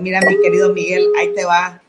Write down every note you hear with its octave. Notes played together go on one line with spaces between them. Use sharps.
G4
G#4
G#4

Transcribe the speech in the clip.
Mira, mi querido Miguel, ahí te va.